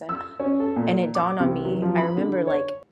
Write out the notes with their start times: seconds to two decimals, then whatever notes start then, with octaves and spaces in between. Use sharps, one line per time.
0.09 E6
0.40 C#4
0.60 A4
0.76 A#2
1.15 D6
1.40 C2
1.65 F#3
1.82 F3
1.98 B5
2.18 D3
2.47 C#5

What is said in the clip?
And and it dawned on me. I remember like